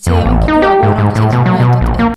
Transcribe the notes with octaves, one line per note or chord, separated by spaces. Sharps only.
F2
A1
D#4
G4
G#2
G#2
A2
B2
F#3
B2
A#1
A#3